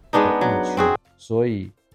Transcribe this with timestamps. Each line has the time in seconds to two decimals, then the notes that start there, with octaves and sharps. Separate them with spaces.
0.13 G#3 B3 D4 D#4
0.41 F#3
0.77 C4 F#4 G#4